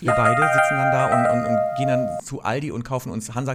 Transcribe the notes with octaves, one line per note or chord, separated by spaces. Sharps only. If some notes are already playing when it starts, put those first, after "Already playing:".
D#5 F5
D#5 F5
F5 G5
F5 G5
D#5
E5
D#5 F5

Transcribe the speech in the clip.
Wir Ja. beide sitzen dann da und, und, und gehen dann zu Aldi und kaufen uns Hansa